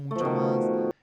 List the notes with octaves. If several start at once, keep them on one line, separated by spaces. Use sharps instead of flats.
B2 D#3 F3 A3